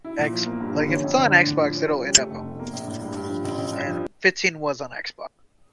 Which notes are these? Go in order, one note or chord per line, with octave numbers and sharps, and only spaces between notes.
E4
A#2
F3
A#3
G2
D3
C#4
F2
D3
D4
A2
F3
C#4
C#3
G3
A3
F1
F2
A#3
A#1
A2
G2
G2
F3
A1
A1
G2
F3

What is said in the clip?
X. Like if it's on Xbox, it'll end up on. And 15 was on Xbox.